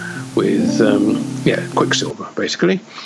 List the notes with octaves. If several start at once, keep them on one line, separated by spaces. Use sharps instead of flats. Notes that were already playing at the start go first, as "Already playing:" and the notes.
Already playing: A#2 F3
C3
E3 A3
A#3
C4
C3 D4
C4
E3
A#3
C3
F3
C3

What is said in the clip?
with um, yeah quicksilver basically,